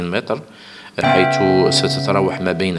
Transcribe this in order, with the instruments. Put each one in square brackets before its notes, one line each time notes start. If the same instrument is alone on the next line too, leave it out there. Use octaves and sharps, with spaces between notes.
[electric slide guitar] C#3 G5 [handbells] B3 E5 G6